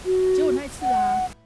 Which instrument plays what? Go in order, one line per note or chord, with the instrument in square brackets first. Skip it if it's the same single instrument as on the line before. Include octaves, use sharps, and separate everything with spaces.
[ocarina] F#4
F#5